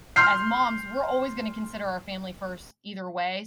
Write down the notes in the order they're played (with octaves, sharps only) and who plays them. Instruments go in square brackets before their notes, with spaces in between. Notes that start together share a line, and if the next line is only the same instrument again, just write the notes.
[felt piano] C6 F6 G6 C7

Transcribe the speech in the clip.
as moms, we're always going to consider our family first either way.